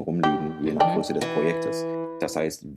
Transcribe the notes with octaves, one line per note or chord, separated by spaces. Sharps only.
G4
D#3 D4 G5
E3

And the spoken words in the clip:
rumliegen, je mhm. nach Größe des Projektes. Das heißt,